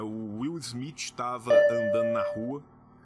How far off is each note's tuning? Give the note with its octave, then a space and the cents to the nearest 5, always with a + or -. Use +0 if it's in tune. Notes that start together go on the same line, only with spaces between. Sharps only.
D5 +0